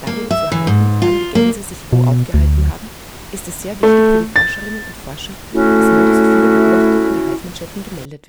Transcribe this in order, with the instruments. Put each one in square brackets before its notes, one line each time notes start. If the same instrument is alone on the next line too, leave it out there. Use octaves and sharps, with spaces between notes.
[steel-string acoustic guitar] A#3
E5
E3
G#2
F4
A#3
[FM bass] B2
D2
[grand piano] A3
A6
[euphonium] A3 [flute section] C#4 E4 F#4